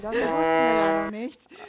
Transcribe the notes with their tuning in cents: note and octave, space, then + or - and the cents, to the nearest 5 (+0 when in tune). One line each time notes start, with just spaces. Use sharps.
E3 -25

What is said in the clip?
Das wussten wir da noch nicht.